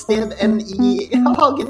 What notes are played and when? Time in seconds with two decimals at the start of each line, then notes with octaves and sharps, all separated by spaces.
0.09 A3
0.43 A3
0.79 B3
1.14 B3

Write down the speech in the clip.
sted enn i hagen